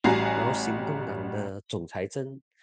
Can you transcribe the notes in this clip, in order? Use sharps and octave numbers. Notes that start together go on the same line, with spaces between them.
A1 G3 F#4 G#5 A#5 C7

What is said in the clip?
然后行动党的总裁真